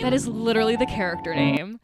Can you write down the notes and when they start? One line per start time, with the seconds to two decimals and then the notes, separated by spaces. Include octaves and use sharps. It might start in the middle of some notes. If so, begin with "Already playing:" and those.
Already playing: E2 C#3 F#3 B3
0.57 F#5
0.76 A5
1.13 A5
1.35 C#3 A3 C#4